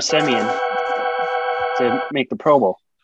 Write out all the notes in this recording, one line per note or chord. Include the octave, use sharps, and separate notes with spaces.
B4 E5 F#5 G5 C#6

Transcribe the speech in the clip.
Siemian to make the Pro Bowl.